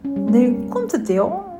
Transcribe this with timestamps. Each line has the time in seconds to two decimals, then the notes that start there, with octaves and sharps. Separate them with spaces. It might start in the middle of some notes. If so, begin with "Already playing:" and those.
0.05 C#4
0.16 G3
0.28 A#3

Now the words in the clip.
Nu komt het deel.